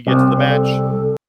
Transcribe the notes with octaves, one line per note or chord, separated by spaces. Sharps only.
C2 C4
D5
A4